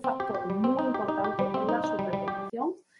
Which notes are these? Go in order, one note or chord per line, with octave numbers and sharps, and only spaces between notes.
C4
G4
G4
G3
C4
D#4
G4
D#4
G4
G3
C4
D#4
D#4
G3
G3
G4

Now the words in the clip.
factor muy importante en la superdotación